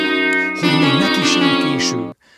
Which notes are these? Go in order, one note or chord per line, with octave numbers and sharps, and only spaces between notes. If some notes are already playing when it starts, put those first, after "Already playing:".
Already playing: F#2 D#4
F2 D4
C#4
D#4
D4
C#4